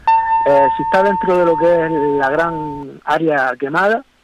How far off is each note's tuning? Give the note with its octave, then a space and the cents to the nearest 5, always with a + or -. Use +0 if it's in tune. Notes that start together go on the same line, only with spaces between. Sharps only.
A5 +40